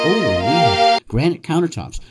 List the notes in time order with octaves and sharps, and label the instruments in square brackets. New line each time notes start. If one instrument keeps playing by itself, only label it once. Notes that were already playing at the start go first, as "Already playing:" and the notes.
Already playing: [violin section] A#3 F4 D#5
A#3 G4 F5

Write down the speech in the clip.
Oh, we have granite countertops.